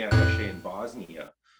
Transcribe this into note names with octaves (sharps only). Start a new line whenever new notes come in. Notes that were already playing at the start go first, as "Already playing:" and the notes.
F2 A2 F#6